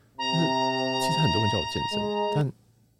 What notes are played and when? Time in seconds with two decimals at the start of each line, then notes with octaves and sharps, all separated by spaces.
0.18 C3 A#5
1.92 G#3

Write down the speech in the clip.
就是其实很多人叫我健身，但